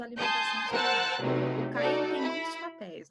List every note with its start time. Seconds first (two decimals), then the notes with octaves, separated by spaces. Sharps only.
0.18 G#5 A5 C6 D#6 G6
0.71 A#4 C5 F#5 A5 E6 F#6
1.21 E2 C3 F#3 A3 D#4
1.78 D#4 F#4 A4 D5
2.18 E4 B5